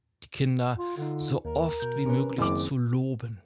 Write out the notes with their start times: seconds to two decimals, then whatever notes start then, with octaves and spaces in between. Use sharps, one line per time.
0.78 F4
0.98 D3 D#4 F4
1.45 D#2 A#4
1.80 B2 G6
2.06 C3 C#4 B4
2.38 F#1 D#3 C4 G#4 D6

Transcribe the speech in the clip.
Kinder so oft wie möglich zu loben.